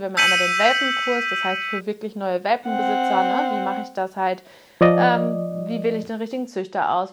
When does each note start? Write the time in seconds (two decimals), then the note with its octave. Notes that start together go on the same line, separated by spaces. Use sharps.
0.17 E6 G6 B6 C#7 D#7 F#7
2.67 C4 F#5
4.81 F3 D5 D#5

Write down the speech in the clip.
Wir haben ja einmal den Welpenkurs, das heißt für wirklich neue Welpenbesitzer, ne? wie mache ich das halt? Ähm, wie wähle ich den richtigen Züchter aus?